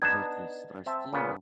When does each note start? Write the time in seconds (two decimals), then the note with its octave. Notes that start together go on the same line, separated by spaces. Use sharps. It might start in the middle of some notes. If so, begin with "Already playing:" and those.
0.02 B3 D4 D#4 G#6 E7
0.86 C4 E5 A5
1.13 A#2 C#3 B3